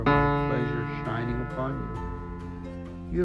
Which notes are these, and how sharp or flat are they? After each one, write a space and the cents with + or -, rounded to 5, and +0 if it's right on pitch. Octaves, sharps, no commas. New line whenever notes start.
D3 -40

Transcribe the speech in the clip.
of my pleasure shining upon you. You